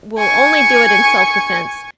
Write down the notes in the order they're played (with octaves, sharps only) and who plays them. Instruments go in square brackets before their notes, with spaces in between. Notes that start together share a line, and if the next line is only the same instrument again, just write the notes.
[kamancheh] G#5 C#6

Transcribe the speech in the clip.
will only do it in self defense.